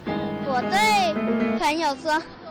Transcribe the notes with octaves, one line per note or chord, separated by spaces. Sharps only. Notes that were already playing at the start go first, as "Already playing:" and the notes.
A1 G2 D#3 G#3
G#3
A3
A#3
A3